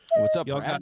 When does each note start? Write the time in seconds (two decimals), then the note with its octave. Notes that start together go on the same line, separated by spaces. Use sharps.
0.11 E5
0.16 D#5